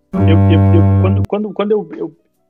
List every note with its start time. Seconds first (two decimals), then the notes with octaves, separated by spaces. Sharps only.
0.14 G2